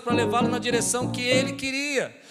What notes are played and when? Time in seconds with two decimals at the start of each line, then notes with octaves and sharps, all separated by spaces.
0.10 G#1 G#2 F#3
0.25 G#3
0.41 G#1 G#2 D#3 A#3
0.71 C#2 B2 F#3
1.01 A#1 A#2 F3
1.31 B1 A#2 F3 C#4